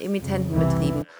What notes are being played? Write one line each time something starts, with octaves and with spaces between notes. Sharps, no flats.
F2 C#3
C2 C3 E3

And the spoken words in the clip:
Emittenten betrieben